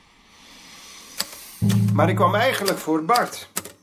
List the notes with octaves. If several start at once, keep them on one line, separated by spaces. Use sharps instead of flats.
A2 E3 G3 G#3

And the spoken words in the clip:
Maar ik kwam eigenlijk voor Bart.